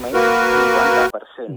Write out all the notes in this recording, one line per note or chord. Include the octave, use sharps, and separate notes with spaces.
A#3 F#4 A#4 B4